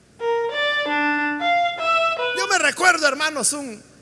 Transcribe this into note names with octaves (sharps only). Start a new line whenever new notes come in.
A#4
D5
D4
F5
E5
B4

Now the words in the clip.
Yo me recuerdo, hermanos, un